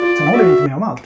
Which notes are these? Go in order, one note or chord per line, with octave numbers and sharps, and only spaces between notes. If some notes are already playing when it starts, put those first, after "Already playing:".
Already playing: F4 D5
F#4 E5